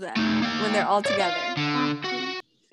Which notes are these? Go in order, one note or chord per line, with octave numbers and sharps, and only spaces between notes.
A3 D#4
A#3 G5
C#5 D5
F4
D3
F#4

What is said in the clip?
then when they're all together? exactly.